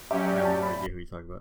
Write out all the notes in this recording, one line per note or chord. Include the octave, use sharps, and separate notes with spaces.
F#3 C#4 G4 E5
D5
A5
B5